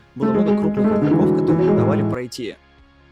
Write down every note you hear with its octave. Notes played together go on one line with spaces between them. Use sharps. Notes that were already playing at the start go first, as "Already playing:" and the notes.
A3
G#3
G#3
G#3
G#3
A3
G#3
D3
E3
F#3
E3
F#3
G#3
A2